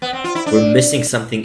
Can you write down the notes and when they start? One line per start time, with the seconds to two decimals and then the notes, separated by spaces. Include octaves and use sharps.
0.02 B3
0.13 C4
0.24 F4
0.35 E4
0.46 D4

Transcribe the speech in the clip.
we're missing something